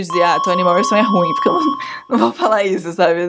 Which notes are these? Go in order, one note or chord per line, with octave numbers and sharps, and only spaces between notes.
C6 C#6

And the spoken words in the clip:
dizer, ah, Toni Morrison é ruim, porque eu não, não vou falar isso, sabe?